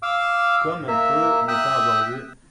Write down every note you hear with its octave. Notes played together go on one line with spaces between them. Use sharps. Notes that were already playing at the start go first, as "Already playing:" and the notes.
F5 D6 E6
A#3 E5
E5 G5 D#6 F#6